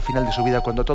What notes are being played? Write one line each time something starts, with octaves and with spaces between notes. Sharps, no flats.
A#5
D#5
G5
F#5